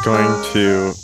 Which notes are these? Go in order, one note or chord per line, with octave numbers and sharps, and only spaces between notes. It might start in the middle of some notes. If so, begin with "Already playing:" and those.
Already playing: G4
G#3 C#4
A#4
F5
G#3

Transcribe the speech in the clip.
going to